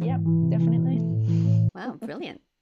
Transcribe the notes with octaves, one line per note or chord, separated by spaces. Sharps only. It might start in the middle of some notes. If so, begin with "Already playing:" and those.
Already playing: E3
G#2
E3
C3
E3
B2
A3
A2
E3
A2